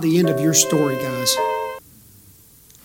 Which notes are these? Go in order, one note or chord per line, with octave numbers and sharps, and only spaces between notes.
G4 C#5 E5
C5
A4 D#5 A#5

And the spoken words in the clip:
the end of your story, guys.